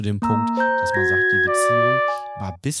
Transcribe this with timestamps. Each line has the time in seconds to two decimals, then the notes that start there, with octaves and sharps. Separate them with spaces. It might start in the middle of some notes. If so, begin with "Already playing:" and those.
0.22 A#3 A#5 E6
0.57 C5 A#5 G6
0.94 F#4 G#6 A#6
1.48 D5
2.08 G#5